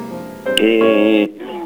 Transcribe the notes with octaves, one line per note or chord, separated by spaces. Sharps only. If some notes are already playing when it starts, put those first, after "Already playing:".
Already playing: C3 A#3
F3
G3 C4 C5
G3 C#4 C#5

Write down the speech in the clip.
eh,